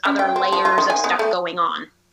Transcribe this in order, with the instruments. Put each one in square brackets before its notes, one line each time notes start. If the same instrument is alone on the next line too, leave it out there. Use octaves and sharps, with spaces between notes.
[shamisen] C#4
G5
C4
F3
F4
D#3
G#5
B3
A3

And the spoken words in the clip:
other layers of stuff going on.